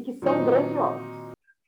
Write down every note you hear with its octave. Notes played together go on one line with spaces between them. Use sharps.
A#2 D#3 F#3 C4 D#4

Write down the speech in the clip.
que são grandiosos.